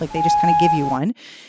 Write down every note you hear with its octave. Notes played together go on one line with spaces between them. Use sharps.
G#5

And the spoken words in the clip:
Like they just kind of give you one.